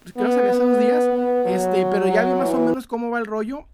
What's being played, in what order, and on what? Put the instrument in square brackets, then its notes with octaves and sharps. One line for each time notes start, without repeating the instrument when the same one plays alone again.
[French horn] B3
B3
B3
F#3
F#3
E3